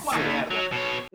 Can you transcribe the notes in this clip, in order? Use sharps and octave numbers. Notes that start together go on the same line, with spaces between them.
D#2
F#3
B2 C#5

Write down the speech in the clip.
Fica uma merda.